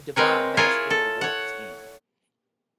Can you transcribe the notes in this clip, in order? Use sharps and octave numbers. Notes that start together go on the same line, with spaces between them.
G#3 C4 A#4 B4 C#5
E4 F4 G#4 A#4 C#5 F5
A4
C#5 F#5